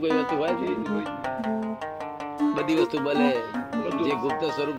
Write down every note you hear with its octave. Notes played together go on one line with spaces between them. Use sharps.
B3 C4
G3
A#3 B3
C4
A#3 D4
A3
G#3 F4
D4
C3
A#3
C3 A3
G#3
D#3
D3
D3
A3 D4
F3
A#3 F4
A#3
B3 G4
D#4
C#3 B3
A#3 D4
A3 C#4
C#4
F#3
D#3
D#4